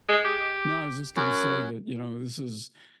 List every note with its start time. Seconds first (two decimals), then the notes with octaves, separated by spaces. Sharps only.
0.09 G#3
0.25 G4
1.17 F#2